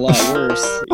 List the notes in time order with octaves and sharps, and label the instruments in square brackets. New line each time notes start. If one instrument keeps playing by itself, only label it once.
[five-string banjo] G3 [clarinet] A#3
[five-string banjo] A3 [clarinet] C4
[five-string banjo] F3 [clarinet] A#4
[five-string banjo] F3
G3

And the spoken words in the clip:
lot worse.